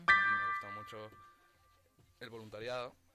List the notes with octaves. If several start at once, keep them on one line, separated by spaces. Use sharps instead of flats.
D6 G6 A6 B6